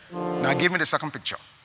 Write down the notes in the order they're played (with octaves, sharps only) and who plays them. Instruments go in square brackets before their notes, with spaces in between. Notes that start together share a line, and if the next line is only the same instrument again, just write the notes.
[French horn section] D#2 D3 F3